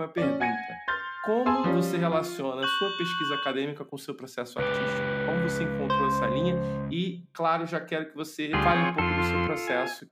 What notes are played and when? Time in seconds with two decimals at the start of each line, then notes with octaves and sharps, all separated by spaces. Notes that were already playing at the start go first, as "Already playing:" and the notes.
0.18 C#4 D5
0.40 F#5 G#5 G#6 A#6 C#7 D#7
0.88 C6 F6 G6 A6
1.46 G#4 G#5 A5 C6 E6
1.64 F3 G3 C#4
2.12 F4
2.62 C#6 F#6 G6 F#7
4.59 C#2 G4 B4
5.90 C5
8.53 D2 G3 F4 G#4 C6
8.74 C4 C#5
8.98 F2 F4 A4 C6
9.67 G#5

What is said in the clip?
minha pergunta. Como você relaciona a sua pesquisa acadêmica com o seu processo artístico? Como você encontrou essa linha? E, claro, já quero que você fale um pouco do seu processo,